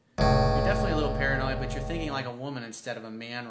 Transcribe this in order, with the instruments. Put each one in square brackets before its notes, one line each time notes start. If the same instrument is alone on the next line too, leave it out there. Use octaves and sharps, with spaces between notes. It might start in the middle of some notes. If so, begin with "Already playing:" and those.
[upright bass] F1 C3 [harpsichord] C#2 A2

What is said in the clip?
You're definitely a little paranoid, but you're thinking like a woman instead of a man